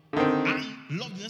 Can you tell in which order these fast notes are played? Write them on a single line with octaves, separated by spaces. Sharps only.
D3 D#3 C4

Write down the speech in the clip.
and love the other.